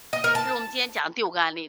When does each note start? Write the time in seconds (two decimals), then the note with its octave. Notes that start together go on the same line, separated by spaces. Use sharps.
0.13 D#5
0.24 A#4
0.35 A5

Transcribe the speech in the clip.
这是我们今天讲的第五个案例。